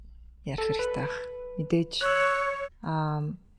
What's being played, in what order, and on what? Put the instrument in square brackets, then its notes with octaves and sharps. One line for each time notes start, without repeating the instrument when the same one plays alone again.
[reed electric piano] A4
B4
[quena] C#5 [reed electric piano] E6 F#6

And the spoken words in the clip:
ярих хэрэгтэй ах. Мэдээж аа